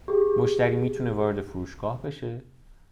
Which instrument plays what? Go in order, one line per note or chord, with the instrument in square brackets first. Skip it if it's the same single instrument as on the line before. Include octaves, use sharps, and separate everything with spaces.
[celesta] G4 G#4